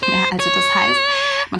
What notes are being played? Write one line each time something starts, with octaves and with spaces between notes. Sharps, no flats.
C5
C#5